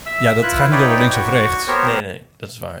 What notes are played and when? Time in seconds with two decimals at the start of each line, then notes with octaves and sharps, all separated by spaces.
0.06 E5 E6
0.43 E4 F4 B4 F#6
0.72 D#4 B4 C#5 D5 G5
1.13 F#4 C#6
1.68 B3 G4 A#4 C5 C#5